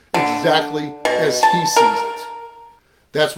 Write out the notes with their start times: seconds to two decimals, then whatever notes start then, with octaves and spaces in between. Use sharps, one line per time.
0.14 D3
1.05 B2
1.43 A5
1.76 A#4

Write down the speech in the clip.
exactly as he sees it. That's